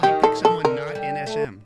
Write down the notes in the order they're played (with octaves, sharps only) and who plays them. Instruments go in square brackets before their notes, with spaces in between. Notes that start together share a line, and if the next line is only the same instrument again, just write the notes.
[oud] D#3 [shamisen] G4
[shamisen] A4
A4
[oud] D3 [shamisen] A#4
[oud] G3
A3